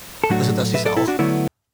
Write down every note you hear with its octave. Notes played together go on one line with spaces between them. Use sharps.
A4
A2 F#3 A3 D4 F#4
B4 E5
A4 D5
E4 A4
D4 F#4
D3 F#3 A3 B3 E4